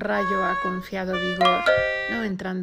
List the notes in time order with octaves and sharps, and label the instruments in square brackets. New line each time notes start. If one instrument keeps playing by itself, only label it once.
[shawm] C#5
D5
[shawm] F4 [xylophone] F5 D6
[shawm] G4 [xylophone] C5 D#5 F6